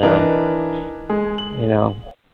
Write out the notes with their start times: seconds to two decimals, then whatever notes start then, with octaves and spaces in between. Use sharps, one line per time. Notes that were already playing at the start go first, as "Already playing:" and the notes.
0.03 E3 D4 D#4 A#4 B4
1.09 G#3 G#4
1.38 F#7